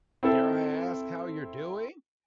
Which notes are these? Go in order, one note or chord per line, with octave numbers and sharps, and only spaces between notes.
C4 E4 A4 C5 E5